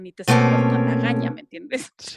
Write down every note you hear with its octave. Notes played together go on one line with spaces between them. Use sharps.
B2 A3 A#3 C4 C#4